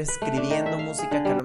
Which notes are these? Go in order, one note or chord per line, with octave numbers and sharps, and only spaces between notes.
B4
A3
D4
D#3
E5
F5
G#4
D3
G3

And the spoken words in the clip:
escribiendo música que a lo